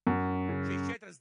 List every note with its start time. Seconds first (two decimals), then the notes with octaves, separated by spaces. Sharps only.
0.07 F#2
0.49 C#3